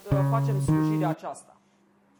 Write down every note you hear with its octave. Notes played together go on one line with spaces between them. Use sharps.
C#3
D#3